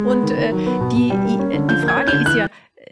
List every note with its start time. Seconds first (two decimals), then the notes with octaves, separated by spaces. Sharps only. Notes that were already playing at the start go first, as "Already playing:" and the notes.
Already playing: G#3
0.08 B3
0.23 D#3
0.38 D#3
0.52 F#3
0.66 B3
0.80 B2
0.96 B2
1.10 G3
1.25 A#3
1.39 C#4
1.54 D3
1.68 F3 G6
1.83 A#3
1.88 G#6
1.97 C#4
2.08 D3 G6
2.26 E3 F#6